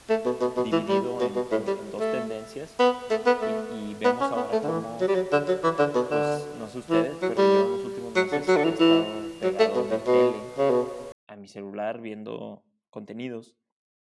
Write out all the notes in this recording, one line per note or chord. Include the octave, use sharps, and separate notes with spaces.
A3
B2
B2
B2
E3
G3
B2
B2
A2
G3
A3
B3
A3
B3
A3
B3
C#4
B3
A3
D3
E3
F#3
G3
F#3
D3
F#3
E3
D3
B2
D3
E3
F#3
G3
F#3
D3
F#3
D3
E3
E3
F#3
A3
B2
A2
B2
C#3
B2